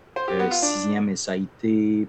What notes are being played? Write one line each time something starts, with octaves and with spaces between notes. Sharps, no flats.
C5
G4
B3
F4
D4